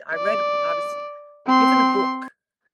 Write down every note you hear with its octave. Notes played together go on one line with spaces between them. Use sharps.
D5
C4 C6